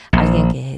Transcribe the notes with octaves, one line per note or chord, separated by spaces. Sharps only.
A#1